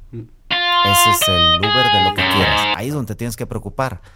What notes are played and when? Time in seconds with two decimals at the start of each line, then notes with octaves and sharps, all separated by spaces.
0.51 F4
1.22 D#5
1.64 G#4
2.18 F#2
2.40 G#2